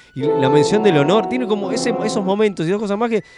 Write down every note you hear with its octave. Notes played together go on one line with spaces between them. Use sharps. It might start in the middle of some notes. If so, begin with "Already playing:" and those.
C3 E3 G#4 A4
D#3 F#3 B3 E4 F#4
C#3 E3 F3 C4 F#4 C5